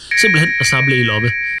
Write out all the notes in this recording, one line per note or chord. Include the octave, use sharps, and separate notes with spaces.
G#6 A#6 C#7 D7